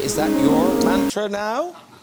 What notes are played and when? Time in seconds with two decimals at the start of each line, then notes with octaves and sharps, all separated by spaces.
0.06 G#3
0.15 D#4
0.25 C#4
0.34 C4
0.44 A#3
0.54 C#4
0.63 G#3
0.71 A#3
0.81 C#4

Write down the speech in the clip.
Is that your mantra now?